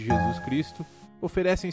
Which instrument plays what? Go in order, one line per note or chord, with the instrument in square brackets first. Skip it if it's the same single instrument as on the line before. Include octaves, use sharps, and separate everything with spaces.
[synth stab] F2 G#5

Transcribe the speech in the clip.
Jesus Cristo, oferecem